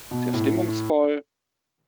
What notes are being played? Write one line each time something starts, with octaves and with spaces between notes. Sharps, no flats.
B2
A2